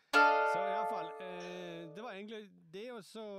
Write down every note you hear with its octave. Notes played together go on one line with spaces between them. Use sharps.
D4 A4 D#5 F5